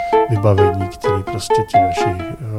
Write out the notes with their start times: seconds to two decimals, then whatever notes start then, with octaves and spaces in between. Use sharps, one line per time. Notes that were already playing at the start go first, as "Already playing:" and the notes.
Already playing: F5
0.12 E4 A4
0.36 D4
0.58 F4 G#4
0.81 F4
1.04 G#4 B4
1.27 F4
1.50 A4
1.73 C#4 F5
1.97 F4 G#4
2.19 E4